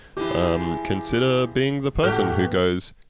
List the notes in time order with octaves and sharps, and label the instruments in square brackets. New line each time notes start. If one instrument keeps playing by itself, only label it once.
[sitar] E3 F3 G#3 [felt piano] E4 G4
[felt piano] A1 A4 F6 [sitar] A3 F#4 G4
[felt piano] B3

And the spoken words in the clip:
um, consider being the person who goes,